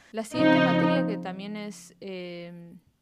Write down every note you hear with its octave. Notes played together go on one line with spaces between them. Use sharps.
C#3 F3 C4 D#4